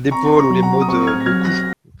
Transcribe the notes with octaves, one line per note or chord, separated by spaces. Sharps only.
C4 A#5 C#6
A#5 C#6
F#3
F#5 A#5
D#6
C4 A#5 C#6
F6 G#6
A#6
F#3 F6 G#6
F#6 A#6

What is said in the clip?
d'épaule ou les maux de, de cou.